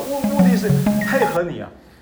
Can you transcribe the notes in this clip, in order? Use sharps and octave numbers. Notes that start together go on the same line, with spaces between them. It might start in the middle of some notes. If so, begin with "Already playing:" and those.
G#3
F#3
C#3
G#3
A#6
G#5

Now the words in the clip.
目目的是配合你啊，